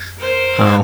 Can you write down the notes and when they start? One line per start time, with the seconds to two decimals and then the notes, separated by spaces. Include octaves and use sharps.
0.18 A#4 C5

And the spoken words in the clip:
oh.